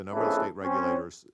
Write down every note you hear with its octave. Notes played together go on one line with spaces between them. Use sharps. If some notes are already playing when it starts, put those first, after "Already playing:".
A#1 F2 C#3 E3 A4 B4
C4 C#4